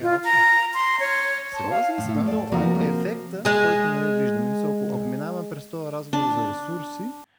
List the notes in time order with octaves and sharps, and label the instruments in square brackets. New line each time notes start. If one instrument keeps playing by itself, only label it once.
[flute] F4
A#5
C6
C#5
A5
F5
[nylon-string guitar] A2
A4 D5
C3 F3 A#3 C4 F#4 A#4
[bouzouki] G#3 G#4
[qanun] D4